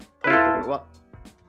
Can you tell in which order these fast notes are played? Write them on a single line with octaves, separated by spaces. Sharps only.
B4 E4 F4 A4